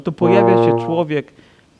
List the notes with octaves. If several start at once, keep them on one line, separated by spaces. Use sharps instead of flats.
A#2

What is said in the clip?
To pojawia się człowiek